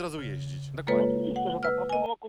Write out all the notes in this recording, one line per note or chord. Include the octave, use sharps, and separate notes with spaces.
C#3
G#3 A#3 F4 A4 B4 C#5
F#5
B4 E6 F6
D#5 G#5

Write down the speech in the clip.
razu jeździć? Dokładnie. Oczywiście, że tak. No w tym roku,